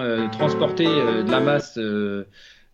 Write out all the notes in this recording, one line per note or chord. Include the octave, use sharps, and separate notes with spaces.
A2
F#3 A3 C4
F#3
A3 D4 A4
F#3
A3 E4